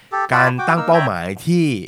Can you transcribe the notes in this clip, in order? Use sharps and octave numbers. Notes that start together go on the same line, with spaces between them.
G4 A4
F4 D5 A5 B5
F#4 G5 D6
A#3 D#4 A#4 E6
C#5 E5 G5 A#5